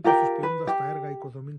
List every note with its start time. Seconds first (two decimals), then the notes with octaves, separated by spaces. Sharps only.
0.04 F4 G4 A#4 G5
0.43 B4
0.67 G4